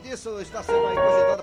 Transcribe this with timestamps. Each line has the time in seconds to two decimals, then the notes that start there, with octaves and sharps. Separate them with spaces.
0.69 A#4
0.97 C#5